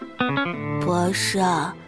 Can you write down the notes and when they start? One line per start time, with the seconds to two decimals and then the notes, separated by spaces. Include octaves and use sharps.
0.21 B3
0.29 C#3
0.37 C#4
0.45 F3
0.54 D3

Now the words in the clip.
博士，